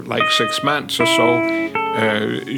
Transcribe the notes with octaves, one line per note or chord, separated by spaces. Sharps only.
D#5
E4
A4